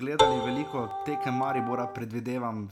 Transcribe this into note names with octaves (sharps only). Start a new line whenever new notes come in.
G4 A4 C5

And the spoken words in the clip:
gledali veliko tekem Maribora, predvidevam,